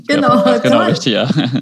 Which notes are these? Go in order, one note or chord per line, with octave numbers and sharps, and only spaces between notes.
D5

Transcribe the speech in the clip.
Genau, Podcast, genau richtig, ja.